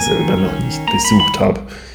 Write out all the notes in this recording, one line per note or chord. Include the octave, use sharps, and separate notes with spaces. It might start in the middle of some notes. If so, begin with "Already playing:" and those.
Already playing: A#3 G#5
D#3
C#4
D#3
A#3 A#5
B5
D#3
B5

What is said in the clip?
selber noch nicht besucht habe.